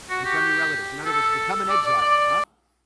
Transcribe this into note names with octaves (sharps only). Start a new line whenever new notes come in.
F#4
G4
A4
D5
D5
D5